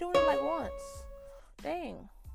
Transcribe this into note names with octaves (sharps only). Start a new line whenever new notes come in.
C#5